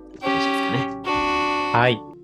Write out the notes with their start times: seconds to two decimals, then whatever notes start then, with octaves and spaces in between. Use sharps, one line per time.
0.23 C#4 G4
1.05 D4 F#4